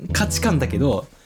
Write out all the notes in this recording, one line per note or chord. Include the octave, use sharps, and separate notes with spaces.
E2 D3
E3
E2 F3
E3
F3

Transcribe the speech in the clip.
価値観だけど、